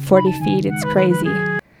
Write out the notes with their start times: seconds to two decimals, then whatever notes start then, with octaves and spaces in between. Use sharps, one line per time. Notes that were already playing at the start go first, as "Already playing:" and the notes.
Already playing: C#3
0.13 D#4 B5
0.26 A5
0.40 D#3 G#5
0.68 G#3 F#5
0.82 B4
0.96 D#3 B4
1.09 B4
1.24 F#3 G#4